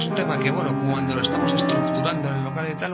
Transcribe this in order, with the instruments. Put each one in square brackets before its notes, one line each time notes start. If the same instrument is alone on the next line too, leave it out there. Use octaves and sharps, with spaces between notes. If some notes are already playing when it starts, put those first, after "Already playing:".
Already playing: [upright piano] D#3 G3 [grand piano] A#3
[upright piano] C3 [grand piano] G#3
[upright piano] C3
C#3
F2
[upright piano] C#3 [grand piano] B3
[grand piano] D4
[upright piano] F2 [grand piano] C#4
[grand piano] D4
[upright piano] C3 [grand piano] D#4